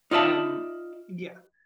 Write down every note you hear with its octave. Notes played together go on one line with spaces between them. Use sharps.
D#4 F4 D5 E5 A5